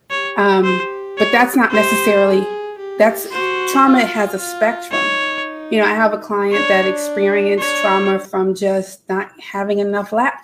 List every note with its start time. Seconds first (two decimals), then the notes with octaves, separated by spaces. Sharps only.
0.11 G4 C#5
0.64 C5
1.18 C#5
1.71 G4 C5
2.25 G#4
2.78 G4
3.31 F#4 C5
3.85 F4
4.38 F4
4.92 D#4 C#5
6.52 D4 C#5
7.59 D4 C#5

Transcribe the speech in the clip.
um, but that's not necessarily that's trauma has a spectrum you know i have a client that experienced trauma from just not having enough lap